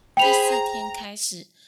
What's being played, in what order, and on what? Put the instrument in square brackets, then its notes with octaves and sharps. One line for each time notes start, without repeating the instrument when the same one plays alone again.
[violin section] G#4 C5 B5 [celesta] G5 F7
[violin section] A#5